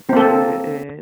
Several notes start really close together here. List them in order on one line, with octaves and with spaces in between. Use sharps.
C4 A#3 A4